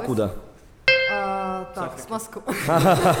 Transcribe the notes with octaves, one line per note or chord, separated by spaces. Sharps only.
C5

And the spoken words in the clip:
откуда? А, так, с Москвы.